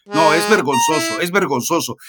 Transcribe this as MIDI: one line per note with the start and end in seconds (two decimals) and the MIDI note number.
0.09 0.57 56
0.72 0.88 82
0.91 1.15 64